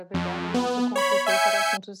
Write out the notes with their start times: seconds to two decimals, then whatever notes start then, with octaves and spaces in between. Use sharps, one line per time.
0.14 F2
0.54 B3
0.96 C#5 B5
1.26 E5 G#5 G6 C#7